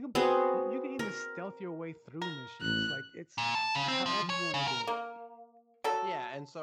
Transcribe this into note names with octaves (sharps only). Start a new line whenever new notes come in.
B3 C4 F#4 G#4
A#4
A#4
A1 F#6
A#2
A5
C#3
C4
F3
C#5
C#3
A#4
A#3
F#3 A4